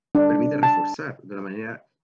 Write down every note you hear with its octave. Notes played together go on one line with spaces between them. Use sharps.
D4
A5